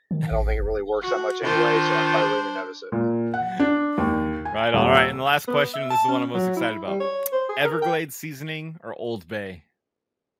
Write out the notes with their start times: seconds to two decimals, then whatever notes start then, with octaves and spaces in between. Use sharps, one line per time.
0.11 D#3
0.31 A1
0.59 F1
1.02 F#4
1.44 D#3 D4 F4 C5
2.92 A#2
3.34 F#5
3.60 D4
3.98 D#2
4.45 G#5
4.73 D#1
4.96 E6
5.48 B3
5.74 E5
5.90 A5
6.08 C#4
6.34 F#3
6.57 E4
6.87 G3
7.00 C#5
7.32 C5
7.49 G#4
7.65 A#4
7.82 G5